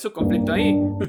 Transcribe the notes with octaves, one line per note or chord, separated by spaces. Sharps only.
G2 G3 A#3 D4
G2 G3 A#3 D4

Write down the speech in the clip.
su conflicto ahí.